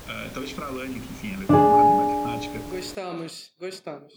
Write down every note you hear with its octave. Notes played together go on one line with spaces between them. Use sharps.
D4 G#4